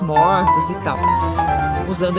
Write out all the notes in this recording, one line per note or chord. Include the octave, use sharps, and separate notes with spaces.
A5
B5
B5
A#5
G#5
G5
G5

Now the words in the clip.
mortos e tal, usando